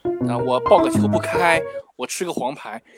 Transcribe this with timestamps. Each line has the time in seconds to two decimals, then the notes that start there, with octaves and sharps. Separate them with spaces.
0.05 F4
0.21 B2
0.39 A#4
0.66 C6
0.78 E4
0.95 G#2
1.13 E5
1.35 A#4
1.54 C#5